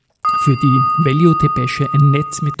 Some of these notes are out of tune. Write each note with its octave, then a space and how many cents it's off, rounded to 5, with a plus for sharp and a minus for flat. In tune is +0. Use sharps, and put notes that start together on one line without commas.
D#6 -10